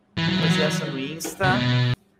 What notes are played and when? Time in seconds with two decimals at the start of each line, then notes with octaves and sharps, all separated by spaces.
0.18 E3
0.29 F#3
0.40 E3
0.51 F#3
1.44 C#3
1.50 B2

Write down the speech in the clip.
fazer essa no Insta.